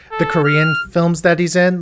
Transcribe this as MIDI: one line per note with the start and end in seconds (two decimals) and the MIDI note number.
0.11 0.40 69
0.44 0.81 89